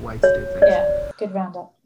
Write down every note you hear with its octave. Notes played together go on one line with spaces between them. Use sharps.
F#4 C#5
C#5 D5